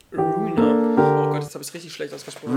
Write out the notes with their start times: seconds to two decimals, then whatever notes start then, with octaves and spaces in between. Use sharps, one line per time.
0.17 E3 G4
0.57 A#3 D4 A4
0.97 D3 G4 A#4